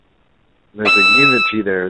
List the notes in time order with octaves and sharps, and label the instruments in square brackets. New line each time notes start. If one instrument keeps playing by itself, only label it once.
[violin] E6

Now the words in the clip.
There's a unity there.